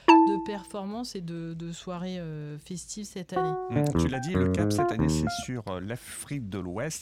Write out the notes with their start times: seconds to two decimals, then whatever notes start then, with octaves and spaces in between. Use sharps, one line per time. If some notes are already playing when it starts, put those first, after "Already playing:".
0.08 E4 A5
3.36 F#4
3.76 D3
3.95 E2
4.14 G5
4.35 F#2
4.59 G#2
4.79 F4
4.99 D#2
5.27 F5